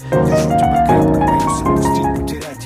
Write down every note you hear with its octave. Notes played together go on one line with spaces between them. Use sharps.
D#2 C#3 F#3 A#3 C5
D#5
F5
F#5
F5
G#1 F#2 D#3 F#3 A#3 G#5
G#5
A#5
C#6
F#2 C#3 F3 G#3 C6
A#5
G#5